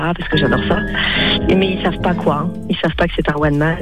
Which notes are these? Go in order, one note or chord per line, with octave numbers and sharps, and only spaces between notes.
A6
G#2 D#3 G3 G#6
G#6
A6
G#6
G6
G2 E3 G#3 C4 G6
G#2 F3 A3